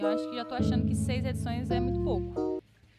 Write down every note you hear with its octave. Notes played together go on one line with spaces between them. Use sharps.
D#4 B4 D#5 E6
E2 G#2 D#3 G#3 A3 C#4
C2 A2 F#3 F4
D#4 F#4 A#4 D#5